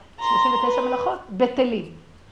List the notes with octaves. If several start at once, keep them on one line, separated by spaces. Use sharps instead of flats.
A#5 C6
B4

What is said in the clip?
ה-39 מלאכות, בטלים.